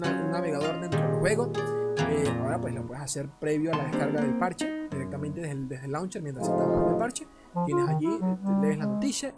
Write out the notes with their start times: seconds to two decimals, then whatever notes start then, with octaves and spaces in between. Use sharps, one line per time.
0.04 F#3 C#4 F4 C5 C#5
0.61 F4 D#5 F5
0.92 A#2 D#3 G3 G#3
1.54 G#4 D5
1.97 F2 E3 A#3 B4 D5 G#5
2.25 A#2 A#5
3.73 C2 D#3 B3 A5 C6
3.92 D#3 G3 A#3 C4 D4 D#4
4.18 A#3 C4
4.61 D#4
4.92 F#2
6.39 A2 C3 F3 G#3 D#4 F4
7.56 F3
7.72 F4
7.87 D#3
8.04 E4
8.21 F#3
8.39 G3
8.79 G#3